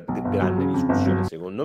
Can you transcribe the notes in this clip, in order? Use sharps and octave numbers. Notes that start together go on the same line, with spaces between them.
B1
G1
F#3
C#3
F2
G1
F#3